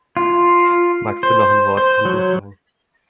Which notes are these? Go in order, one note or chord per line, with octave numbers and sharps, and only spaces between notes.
F4
C5
C5
F#3